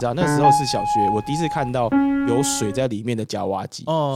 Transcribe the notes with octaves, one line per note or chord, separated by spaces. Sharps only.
D3
G#5
C#4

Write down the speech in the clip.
那个时候是小学，我第一次看到有水在里面的夹娃娃机，哦。